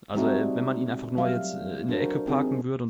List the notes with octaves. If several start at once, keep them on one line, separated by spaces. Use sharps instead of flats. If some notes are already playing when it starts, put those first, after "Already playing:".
G3 G#3 C4 D#4 F#4 E5
F#3 G3 A3 F4 E5 F5
D4 F#4 A4 A#4 C5
C4 D#4 F4 G4 G#4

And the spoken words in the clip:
Also äh, wenn man ihn einfach nur jetzt äh, in der Ecke parken würde und